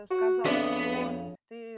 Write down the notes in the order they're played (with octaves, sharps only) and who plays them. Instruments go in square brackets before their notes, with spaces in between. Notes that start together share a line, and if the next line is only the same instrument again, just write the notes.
[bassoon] F#4
[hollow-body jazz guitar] F2 D4 E5 [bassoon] C#3 [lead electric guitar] B3